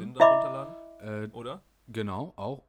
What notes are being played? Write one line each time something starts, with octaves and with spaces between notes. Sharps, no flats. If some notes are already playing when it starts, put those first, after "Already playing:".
E4 D#5 E5 B5 D6